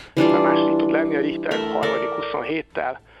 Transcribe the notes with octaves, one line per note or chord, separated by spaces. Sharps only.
E3 G3 D4 F4
A3 A#4 E5
A4 A#4 D5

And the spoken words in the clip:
ez a második tud lenni, a Richter harmadik 27-tel,